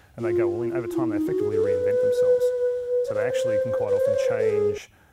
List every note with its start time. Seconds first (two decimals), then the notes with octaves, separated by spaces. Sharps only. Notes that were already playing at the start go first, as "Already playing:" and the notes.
0.20 F4
0.93 E4
1.09 D#4
1.27 F#4
1.40 G#4
1.51 A4
1.64 B4
3.06 C#5
3.14 C5
3.22 B4
3.30 C5
3.78 B4
3.88 B4
3.97 C5
4.05 C#5
4.14 C5
4.26 B4
4.39 A4
4.50 G#4